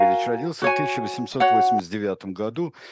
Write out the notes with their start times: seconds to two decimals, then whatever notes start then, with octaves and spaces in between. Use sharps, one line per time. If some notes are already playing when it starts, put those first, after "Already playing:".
Already playing: F#4 A#4 F5 G#5
0.62 F#4 C#5 G#5
1.40 F#4 C#5 F#5